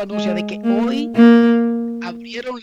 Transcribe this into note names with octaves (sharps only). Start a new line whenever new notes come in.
G#3
A#3
A#3